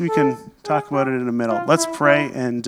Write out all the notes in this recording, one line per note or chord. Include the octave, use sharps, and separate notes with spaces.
A4
G#4
G4
F4
E4
E4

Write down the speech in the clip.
We can talk about it in a minute. Let's pray and.